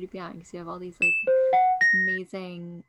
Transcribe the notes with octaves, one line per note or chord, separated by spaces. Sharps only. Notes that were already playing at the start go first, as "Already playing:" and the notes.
E7
C5
F#5
A#6